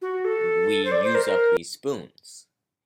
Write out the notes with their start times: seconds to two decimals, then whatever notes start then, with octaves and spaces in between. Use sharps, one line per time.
0.02 F#4
0.25 A4
0.85 C5
0.92 D5
1.04 C5
1.15 A#4
1.25 A#4